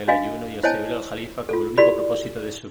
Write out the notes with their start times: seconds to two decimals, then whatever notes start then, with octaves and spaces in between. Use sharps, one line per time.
0.08 D4 F#4 D#5 F5 G#5
0.63 E4 C5 C#5 D#5 G#5 A5
1.49 F4 A4
1.78 E4 F#4 G4 A4 D5 B5